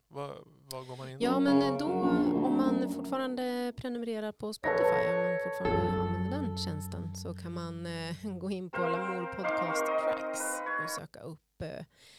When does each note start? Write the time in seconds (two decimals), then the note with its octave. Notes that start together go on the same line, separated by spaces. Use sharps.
1.21 F#2
1.47 C#3
1.85 F#2
2.01 A#1
2.32 D2
2.59 F#2
4.64 A4 B4 C#5 A#6
5.65 F#2 A4
8.73 C4 A#4 C5 F5
9.43 D#4 F5 C6 D6
9.66 C4 A#4 C#6
9.88 D#5
10.40 B4
10.66 C#5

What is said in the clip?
Vad, vad går man in Ja då? men då om man fortfarande prenumererar på Spotify, om man fortfarande använder den tjänsten så kan man eh, gå in på Lamour Podcast Tracks och söka upp eh,